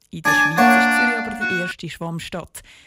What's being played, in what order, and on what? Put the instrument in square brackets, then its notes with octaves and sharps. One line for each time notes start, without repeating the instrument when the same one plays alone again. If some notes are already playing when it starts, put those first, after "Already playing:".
[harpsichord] D4 D5 [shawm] G#5
[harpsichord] A#3 C#5 F#5 [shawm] D4
[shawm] F#4